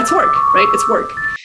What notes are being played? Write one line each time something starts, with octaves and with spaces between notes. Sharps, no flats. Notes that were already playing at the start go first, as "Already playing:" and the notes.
Already playing: E6 A6
D6
D6
C#6
C#6
E6
A6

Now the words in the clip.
It's work, right? It's work.